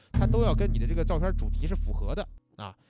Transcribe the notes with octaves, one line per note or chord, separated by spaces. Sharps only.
D1 B2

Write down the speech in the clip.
它都要跟你的这个照片主题是符合的啊。